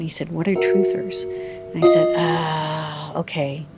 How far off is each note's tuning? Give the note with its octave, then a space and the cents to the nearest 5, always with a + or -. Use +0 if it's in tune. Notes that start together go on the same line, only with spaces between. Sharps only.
F#4 +0 A#4 +0 E5 +0
F4 +0 D#5 +0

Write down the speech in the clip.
He said, What are truthers? And I said, Ah, okay.